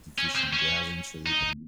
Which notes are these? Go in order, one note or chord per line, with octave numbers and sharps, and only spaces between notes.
C#4
C4
C#4
D#4